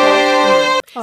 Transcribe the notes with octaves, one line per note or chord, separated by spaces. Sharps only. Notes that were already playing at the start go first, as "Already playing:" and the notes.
Already playing: D4 G4 C5